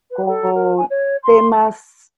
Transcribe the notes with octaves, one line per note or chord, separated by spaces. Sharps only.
B4
A4
A#4
G#5
C#5
C6